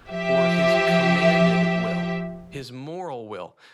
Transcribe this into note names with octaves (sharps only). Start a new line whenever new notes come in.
F3 G4 E5